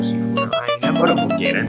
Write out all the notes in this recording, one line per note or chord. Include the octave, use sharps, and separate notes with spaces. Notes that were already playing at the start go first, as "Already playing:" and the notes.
Already playing: A#2 G3 A#3 C#4
C#5
E5
D5
G2 E3 A#3 C#4 E5
E5
F5
F5
E5
C#5